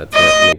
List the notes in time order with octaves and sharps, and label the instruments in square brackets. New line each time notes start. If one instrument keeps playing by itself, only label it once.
[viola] D#5